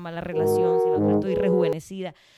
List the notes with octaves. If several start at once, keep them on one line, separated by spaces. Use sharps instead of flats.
G#2 D#3 F#4 A#4
G#2 D#3
G#4 B4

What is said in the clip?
mala relación, si en la otra estoy rejuvenecida.